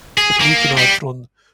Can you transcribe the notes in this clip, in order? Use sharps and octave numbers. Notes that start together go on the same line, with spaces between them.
G#4
A#3
G3